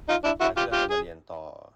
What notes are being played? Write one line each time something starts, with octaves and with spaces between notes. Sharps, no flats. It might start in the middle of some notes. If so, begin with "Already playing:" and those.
D#4 F4
D4 E4
E4 F#4
F4 G4
F4 G4
G#4